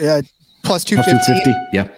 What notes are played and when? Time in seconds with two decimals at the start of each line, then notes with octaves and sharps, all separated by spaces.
0.96 F#5